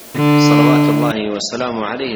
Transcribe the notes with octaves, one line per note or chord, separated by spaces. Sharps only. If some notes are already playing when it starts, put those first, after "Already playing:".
D3